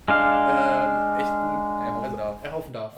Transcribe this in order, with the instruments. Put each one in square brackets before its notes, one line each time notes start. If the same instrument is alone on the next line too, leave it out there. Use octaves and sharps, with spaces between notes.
[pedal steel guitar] G#3 D4 F5